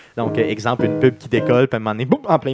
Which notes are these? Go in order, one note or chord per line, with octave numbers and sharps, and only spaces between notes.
G#2 D#3
G#2 D#3 B4
D#3 C5